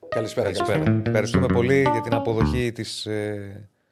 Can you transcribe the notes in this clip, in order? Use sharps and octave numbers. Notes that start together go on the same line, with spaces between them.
D#5
F4
D#3
A2
A#2
F#2
F#2
D4
C#4
D2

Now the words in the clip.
Καλησπέρα, καλησπέρα. Ευχαριστούμε πολύ για την αποδοχή της ε,